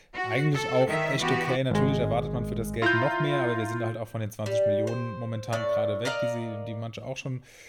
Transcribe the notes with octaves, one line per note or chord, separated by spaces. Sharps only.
F#4
A4
D#3 E5
E3 B3 F#4 G4
G#1 G#3
E4 F4 A#5 G6
G3
C5
A2 D5
A#4 D5 D#5 F5